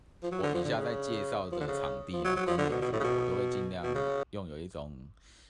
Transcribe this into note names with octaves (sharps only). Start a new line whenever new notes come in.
F3
F#3
D3
F3
D3
C#3
F3
D3
C#3
F3
F#3
F#3
F3
D3
B2
B2
A2
C#3
B2
B2
C#3